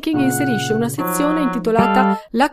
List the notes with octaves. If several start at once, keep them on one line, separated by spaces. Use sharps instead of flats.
A#2 C#3 F#5
F3 F#3 D#4
G3 A4 D#5 F5